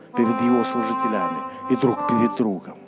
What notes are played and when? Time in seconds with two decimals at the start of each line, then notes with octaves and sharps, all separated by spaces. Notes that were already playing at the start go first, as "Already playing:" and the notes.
0.14 B3
0.22 C4
1.61 C4
1.96 D4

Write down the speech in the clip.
перед его служителями и друг перед другом.